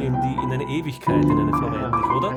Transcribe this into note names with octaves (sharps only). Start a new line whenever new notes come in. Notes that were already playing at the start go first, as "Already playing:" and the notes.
Already playing: C2 C3 F3 B3
G5
B5
D2 D3 F3 B3 B5
C6
D6
E6
D6
B5
C6